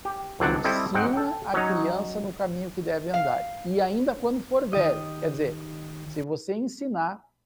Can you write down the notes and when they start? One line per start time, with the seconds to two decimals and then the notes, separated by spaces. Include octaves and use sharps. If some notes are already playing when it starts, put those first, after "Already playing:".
0.05 G4
0.40 C#2 F#3 C4 D4 D5 F#5
0.64 G3 C4 E4 A4 D#5
0.95 G#2 C4 F#5 G5
1.13 A4 G5
1.54 F#3 C#4 D#4 C#5
3.14 F5
4.73 D#3 G4 D#5